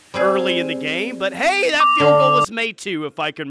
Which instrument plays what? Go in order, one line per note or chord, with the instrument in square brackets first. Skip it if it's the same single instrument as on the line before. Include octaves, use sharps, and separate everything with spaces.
[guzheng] G3 C4 G#4
[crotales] D6
[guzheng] D3 F5